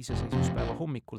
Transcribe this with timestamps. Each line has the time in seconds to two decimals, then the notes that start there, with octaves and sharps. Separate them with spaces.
0.09 F1
0.32 F2 C3
0.57 A#1